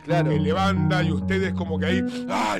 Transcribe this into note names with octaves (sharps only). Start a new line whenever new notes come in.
D#3
F#2
F#2
D#3
F#2
F#2
F#2
F#2
B3
B3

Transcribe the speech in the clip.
claro. que levanta y ustedes como que ahí ¡ah!